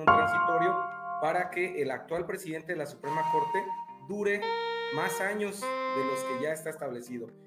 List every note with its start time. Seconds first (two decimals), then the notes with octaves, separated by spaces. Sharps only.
0.07 F5 C6 C#6 F6
3.05 A#5
4.42 A#4
5.62 C4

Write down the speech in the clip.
un transitorio para que el actual presidente de la Suprema Corte dure más años de los que ya está establecido.